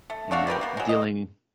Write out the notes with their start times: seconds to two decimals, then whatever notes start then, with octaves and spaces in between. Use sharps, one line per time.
0.10 A3
0.31 A3 D4 F#4 F5
0.47 G4 A#4 B4 D5
0.61 A#3 B3
0.77 F#3 G#3
0.89 D#5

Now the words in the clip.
and you're dealing